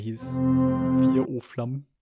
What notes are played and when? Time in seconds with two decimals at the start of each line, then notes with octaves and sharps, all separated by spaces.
0.18 F2 C3 C4